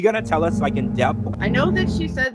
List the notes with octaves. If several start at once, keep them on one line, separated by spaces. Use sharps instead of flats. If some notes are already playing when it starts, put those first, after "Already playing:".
G1 A#2 G#3
C2 F2 A2 G#3 A3